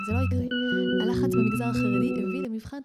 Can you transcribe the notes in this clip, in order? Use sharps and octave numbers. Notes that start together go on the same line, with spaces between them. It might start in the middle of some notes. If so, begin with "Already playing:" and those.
Already playing: E6
F#2
B3
B3 F#6
F#3
F#3
B2
B2 E6
B2
B3
F#3
F#3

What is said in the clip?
זה לא יקרה. הלחץ במגזר החרדי הביא למבחן